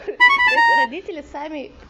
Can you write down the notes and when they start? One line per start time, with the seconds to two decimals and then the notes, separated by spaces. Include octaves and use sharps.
0.20 B5
0.29 C#6
0.38 B5
0.47 A5
0.56 A#5